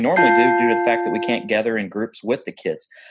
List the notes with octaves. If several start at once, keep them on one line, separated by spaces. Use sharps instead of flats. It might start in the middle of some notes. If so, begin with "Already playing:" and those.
F4 F5 A5 G6 C7